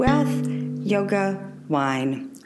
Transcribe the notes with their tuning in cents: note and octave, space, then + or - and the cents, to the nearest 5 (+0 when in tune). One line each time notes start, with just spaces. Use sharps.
D3 +15 B3 +0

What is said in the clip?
wealth, yoga, wine.